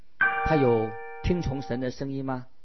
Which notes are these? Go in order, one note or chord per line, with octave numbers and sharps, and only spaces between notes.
A#4 D5 G5 D6 G6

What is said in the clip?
他有听从神的声音吗？